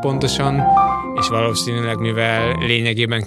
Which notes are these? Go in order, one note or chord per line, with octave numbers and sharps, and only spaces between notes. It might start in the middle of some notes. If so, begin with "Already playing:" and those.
Already playing: A#2 F5
C2
F5
F3 G5
D6
C6
C4
D6
F3
F3
E2 C6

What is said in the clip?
pontosan, és valószínűleg, mivel lényegében